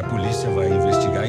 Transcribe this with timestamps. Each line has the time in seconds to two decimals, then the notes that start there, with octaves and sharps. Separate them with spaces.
0.02 E2 C3 G3 A#3 F4 F5
0.25 G#4 G#5
0.47 G4 G5
0.62 G5
0.70 F4 F5
0.92 E4 E5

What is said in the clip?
a polícia vai investigar